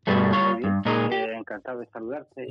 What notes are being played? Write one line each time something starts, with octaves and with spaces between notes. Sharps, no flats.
G2 B2 G3 A3
G3 F4 C#5
G2
A#2 G#3 D#4 A#4
G4